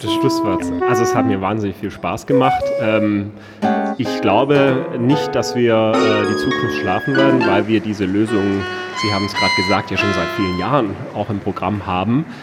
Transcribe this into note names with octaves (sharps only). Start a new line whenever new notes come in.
E4
F2
F#4
C4
B4
F#5
C#5
G#3 A3 C#4 G4 G#4 F#5
C4 D#4 G#4
F#3 D#4 G4 G#4 C#5
E3 F3
B3 G#4 A4 F5 A5
C4 F#4 A4 A#4 D#6
D2 G#6
C#6 A#6
A1 E4 B5 F#6
F4 A5 F6 G6
F#4
F#4
C6 C#7
B5 C7
F4 E5
C6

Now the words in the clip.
das Schlusswort. Ja. Also es hat mir wahnsinnig viel Spaß gemacht. Ähm, ich glaube nicht, dass wir äh, die Zukunft schlafen werden, weil wir diese Lösungen, Sie haben es gerade gesagt, ja schon seit vielen Jahren auch im Programm haben,